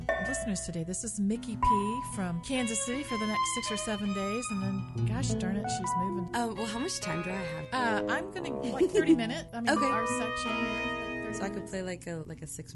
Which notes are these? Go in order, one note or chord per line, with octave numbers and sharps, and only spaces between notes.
E5
B5
C#5
C6
D#5
D#6
A#2
A#1
A3
F#5
B5
F4
C#5
G#3
C5
G#2
C#2
E3
B4 D#5 D6
E4 G#4 A#4